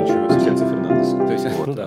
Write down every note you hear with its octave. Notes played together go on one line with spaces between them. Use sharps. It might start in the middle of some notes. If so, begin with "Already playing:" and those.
Already playing: E3 A3 D4 G4 A4
F4
C3 E3 G3 F4
E4
C3 E3 G3 F4
G4